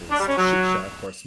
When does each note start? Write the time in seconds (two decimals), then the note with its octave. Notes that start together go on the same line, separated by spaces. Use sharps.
0.10 D4
0.19 G3
0.28 C#4
0.37 F#3